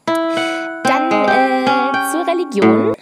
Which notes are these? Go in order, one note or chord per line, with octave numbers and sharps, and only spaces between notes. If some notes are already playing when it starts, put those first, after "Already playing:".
E4
F#5
C4
G#3
G4
C#4
G5
A2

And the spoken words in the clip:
Dann äh, zur Religion.